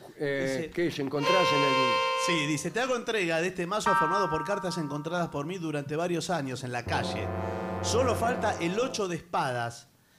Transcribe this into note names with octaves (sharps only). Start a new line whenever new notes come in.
A#4 C5
A#5 D6 E6 G6
F#2 A2 C3 F3